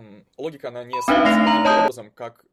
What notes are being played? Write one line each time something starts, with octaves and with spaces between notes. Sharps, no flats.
B5
C4 D4 D#4 B4 E5 F5
A3 A#6 C7 F7
A#5 F#7
C#5 D#5 A5 A#5 D#6 G6